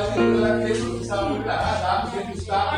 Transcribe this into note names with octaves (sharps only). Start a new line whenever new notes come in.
A#3 F4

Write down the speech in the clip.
diciendo que no era que que estaba muy plagada, estaba muy bien, estaba,